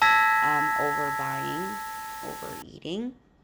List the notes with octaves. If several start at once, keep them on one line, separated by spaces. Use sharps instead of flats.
A5 E6 G#6 A#6 B6